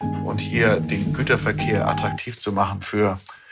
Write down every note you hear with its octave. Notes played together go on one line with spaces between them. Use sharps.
G2 D#3 G#3 B3 G#5
E2 D#3 A#3
G1 G2 D#3
G2 D#3 G3 A#3 G5
G#5
G5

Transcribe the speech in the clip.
und hier den Güterverkehr attraktiv zu machen für